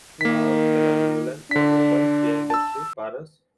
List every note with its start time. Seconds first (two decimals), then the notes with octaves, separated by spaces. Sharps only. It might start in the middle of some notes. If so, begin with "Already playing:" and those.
0.21 D#3 A#3 B6
1.51 D3 D4 B6
2.50 A5 E6